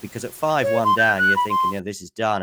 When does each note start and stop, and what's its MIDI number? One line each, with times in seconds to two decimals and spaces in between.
0.63 0.79 73
0.84 0.95 84
0.98 1.12 91
1.18 1.33 90
1.36 1.45 83
1.50 1.69 84